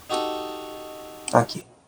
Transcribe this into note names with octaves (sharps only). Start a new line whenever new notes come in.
D#4 F#4 G4 A4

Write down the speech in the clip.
Aqui.